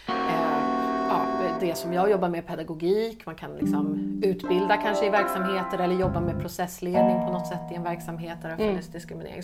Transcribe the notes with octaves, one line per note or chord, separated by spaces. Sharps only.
A#2 D#3 A#3 F#4
F3 G3 D4
D4 C5 E5 A5
G3 E4
C4 E4 F4
G1 C#2
E3 A#3 D#5 F#5 A5